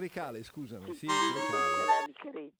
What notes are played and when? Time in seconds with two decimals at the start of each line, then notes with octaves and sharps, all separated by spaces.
1.09 G3 A#5 C6
1.21 E4
1.36 D#4 C#5
1.52 G#4
1.89 A5